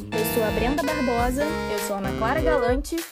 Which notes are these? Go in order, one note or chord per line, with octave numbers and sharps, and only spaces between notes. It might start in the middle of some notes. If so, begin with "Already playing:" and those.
E3 A#3 A5
B4 C5
G#3 A#4
C3
B4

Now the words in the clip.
Eu sou a Brenda Barbosa. Eu sou Ana Clara Galante